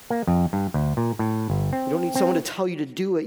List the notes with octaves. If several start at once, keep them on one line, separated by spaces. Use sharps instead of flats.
A#3
F2
G2
D2
A#2
A2
G1
C4
C4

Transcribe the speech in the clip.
You don't need someone to tell you to do it.